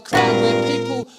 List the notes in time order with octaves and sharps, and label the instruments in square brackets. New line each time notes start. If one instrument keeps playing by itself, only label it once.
[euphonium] G2 [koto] A#2 F#4 B4 [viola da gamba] G#3 C4 F4 [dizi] A#4